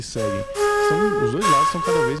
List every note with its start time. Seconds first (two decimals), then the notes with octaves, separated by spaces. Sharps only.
0.17 C#5
0.56 G#4
1.43 C#6
1.86 A#4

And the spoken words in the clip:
seguem. Estão, os dois lados estão cada vez